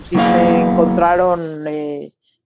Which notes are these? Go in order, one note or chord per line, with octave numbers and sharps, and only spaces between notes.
F#3 A#3 B3 E4 G#4 F5